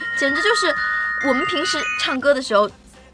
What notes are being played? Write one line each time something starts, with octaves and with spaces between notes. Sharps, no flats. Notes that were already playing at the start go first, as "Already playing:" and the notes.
Already playing: C6 F6 A#6
D#6 A6
A6
F#6 A#6
D#6 C7
F7
F#6 F#7
C#7
D#7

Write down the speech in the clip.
简直就是我们平时唱歌的时候。